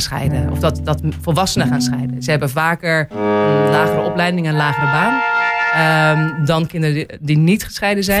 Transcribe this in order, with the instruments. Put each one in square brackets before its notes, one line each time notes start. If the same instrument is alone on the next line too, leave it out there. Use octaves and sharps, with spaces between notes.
[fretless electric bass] E2 D3
C3 B3
[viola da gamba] G#2
[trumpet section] A#4 F5 A5